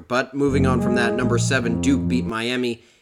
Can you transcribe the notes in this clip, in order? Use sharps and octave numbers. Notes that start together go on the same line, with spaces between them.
F#1
G#3
A#1
F2
F2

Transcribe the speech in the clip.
But moving on from that, number seven Duke beat Miami